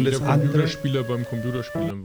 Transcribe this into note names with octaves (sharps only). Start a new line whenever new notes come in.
D3 C#5
B4
C#5
C#5
D5
E3 E5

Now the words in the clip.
jeder das andere, Computerspieler beim Computerspielern